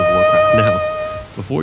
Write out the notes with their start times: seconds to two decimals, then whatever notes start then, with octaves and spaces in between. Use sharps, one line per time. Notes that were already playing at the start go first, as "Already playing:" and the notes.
Already playing: D#5